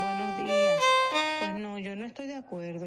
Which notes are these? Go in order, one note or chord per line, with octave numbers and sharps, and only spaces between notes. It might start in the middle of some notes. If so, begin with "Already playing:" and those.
Already playing: G4
D5
C5
D#4